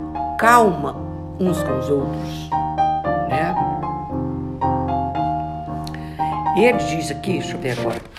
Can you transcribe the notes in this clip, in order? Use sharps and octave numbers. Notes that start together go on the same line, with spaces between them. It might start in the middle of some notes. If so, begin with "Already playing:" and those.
Already playing: D#2 D#3
F5 G#5
D#2 D#3 D5 F5
F2 D#3
F2 D#3 D#5
D5
C5 D#5
D#2 D#3
D#2 D#3 G5 A#5
D#5 G5
D#2 D3 F3 D5 F5
D#5 G5
G#5
D#2 D3 F3 G5 A#5
G#5 C6
F2 C3 D#3
F2 C3 D#3 G5 A#5
F5 G#5
D#2 D#3 F5 G#5
D#2 D#3
D#2 D#3 G5 A#5
G#5 C6
G5 A#5
F5 G#5
D#2 D#3 D5 F5
C2 A#2 F3
A#2 F3 A#4 D5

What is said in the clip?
Calma uns com os outros, né? E ele diz aqui, deixa eu ver agora,